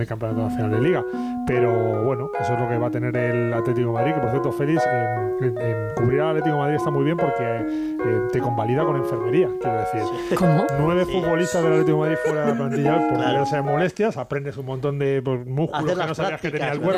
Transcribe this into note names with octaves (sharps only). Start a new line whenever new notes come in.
B3
F#4 B4
B3
F#4 A#4 F5
G#4
B4 F5 G#5
D#4
A#4 D#5
F4
A#4 C#5 F#5
F4
B4 D#5 F#5
F#4
A#4 D#5
F#4
B4 F#5
F4
A#4 C#5 F5
D#4
F#4 B4
C#4
F4 G#4 C#5
F#4
A#4 C#5 F#5
F4
A#4 C#5 F5
F4
B4 D#5
F#4
B4 D#5
A#3
D#4 A#4 F5 G#5
C#4
G#4 D#5 F#5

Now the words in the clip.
el Campeonato Nacional de Liga. Pero bueno, eso es lo que va a tener el Atlético de Madrid. Que por cierto, Félix, eh, cubrir al Atlético de Madrid está muy bien porque eh, eh, te convalida con enfermería, quiero decir. ¿Cómo? Nueve Sí. futbolistas del Atlético de Madrid fuera de la plantilla hoy por Claro. diversas molestias, aprendes un montón de pues, músculos que no sabías que tenía el cuerpo.